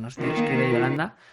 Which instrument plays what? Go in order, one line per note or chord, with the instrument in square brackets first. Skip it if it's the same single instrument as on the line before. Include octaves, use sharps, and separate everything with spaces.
[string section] D#3 [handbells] F4
[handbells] A#3
A#3
F4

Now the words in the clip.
Nos escribe Yolanda